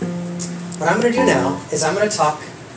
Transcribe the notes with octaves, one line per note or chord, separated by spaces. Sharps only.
F3
F#2 C5 A5 B5